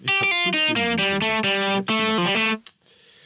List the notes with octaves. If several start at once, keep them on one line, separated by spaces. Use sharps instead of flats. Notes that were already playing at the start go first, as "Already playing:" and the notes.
G4
G4
F4
D#4
A#3
G3
A3
G3
A3
F3
G3
A3